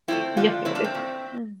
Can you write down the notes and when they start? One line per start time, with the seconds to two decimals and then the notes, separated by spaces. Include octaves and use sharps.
0.08 D3 F3 A3 C4 E4
0.37 D3 F3 A3 D4 F4
0.65 A#2 A3 C4 E4
0.75 A#3 D4
0.84 C4
0.94 A#2 A3